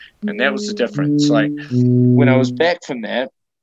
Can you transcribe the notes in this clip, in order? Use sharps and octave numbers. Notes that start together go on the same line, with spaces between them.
G#3
D3
B2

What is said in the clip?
And that was the difference. Like when I was back from that